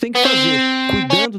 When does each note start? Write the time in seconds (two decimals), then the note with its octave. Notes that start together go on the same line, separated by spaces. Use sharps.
0.15 B3
0.24 C4
1.10 C#4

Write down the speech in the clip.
tem que fazer, cuidando